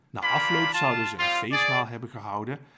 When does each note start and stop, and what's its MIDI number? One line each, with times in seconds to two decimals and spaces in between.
0.22 0.69 55
0.22 0.69 58
0.22 0.69 62
0.22 0.69 65
0.22 0.69 83
0.73 1.12 65
0.73 1.12 81
1.18 1.41 55
1.18 1.41 60
1.18 1.41 65
1.51 1.79 68
1.51 1.79 74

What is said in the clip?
Na afloop zouden ze een feestmaal hebben gehouden